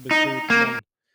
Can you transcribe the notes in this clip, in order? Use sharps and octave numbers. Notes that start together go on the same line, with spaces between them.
D#4
A#3